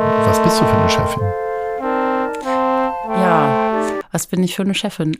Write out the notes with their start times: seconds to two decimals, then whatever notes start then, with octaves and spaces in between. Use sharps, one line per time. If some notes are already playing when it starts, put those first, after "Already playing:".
Already playing: A3 A#4 D#5 A5 C6
0.54 A#4 D#5 G5 C6
1.17 A4 C5 F5
1.80 C4 D#4 A#4 D5 A5
2.43 C4 C5 F5 A5 C6
3.06 A3 C5 G5 C6
3.70 D#4 G4 D5 A5